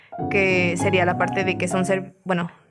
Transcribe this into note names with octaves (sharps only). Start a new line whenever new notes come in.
F5
F#1 F2 D3 F3 F#5
A1 G#2 F3
G#1 G#2 F3 G#5
C#2 B2 F#5
G#5
F#5
A1 G#2 F3
C#2 C#3 F3 F5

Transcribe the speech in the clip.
que sería la parte de que son, ser, bueno,